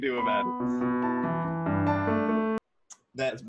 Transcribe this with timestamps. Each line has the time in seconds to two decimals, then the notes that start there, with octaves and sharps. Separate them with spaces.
0.18 B3 B5
0.38 B3
0.60 B2
0.81 B2
1.02 E4 A5
1.24 E3
1.45 E3
1.66 G2
1.87 D4 A5
2.07 A3
2.29 A3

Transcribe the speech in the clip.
do about it. That